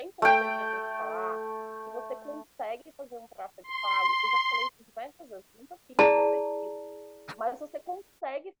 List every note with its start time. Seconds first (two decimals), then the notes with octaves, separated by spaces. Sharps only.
0.22 A3 G5
3.63 C6
5.99 E4 G#4 D5 A5 A#5